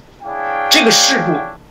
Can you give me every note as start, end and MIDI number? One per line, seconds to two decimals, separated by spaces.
0.24 1.54 62
0.24 1.54 64
0.24 1.54 68
0.24 1.54 73
0.24 1.54 77
0.24 1.54 79